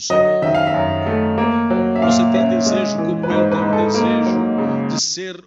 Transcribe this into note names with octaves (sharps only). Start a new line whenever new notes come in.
F#3 D#5
D#3 E5
F5
E5
F#2
A3
A#3
F#3
E5
A#2 F5
C#4 E5
G#3
E3
B4
G#2 C5
B4
G#2
A4
A#3
F#3
C#3